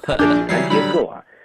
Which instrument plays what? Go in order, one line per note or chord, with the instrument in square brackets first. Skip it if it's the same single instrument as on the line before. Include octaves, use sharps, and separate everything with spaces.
[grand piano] A#1 G#4 G6 [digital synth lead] D4
[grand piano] E3 F#3 G3 [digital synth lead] C7
[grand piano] D3 F#3 G3 [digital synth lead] B5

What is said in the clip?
它的底盘结构啊，